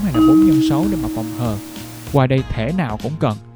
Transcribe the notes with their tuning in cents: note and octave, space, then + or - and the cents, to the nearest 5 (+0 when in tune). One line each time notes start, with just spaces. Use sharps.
D#4 +25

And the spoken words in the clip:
hay là 4 x 6 để mà phòng hờ. Qua đây thể nào cũng cần,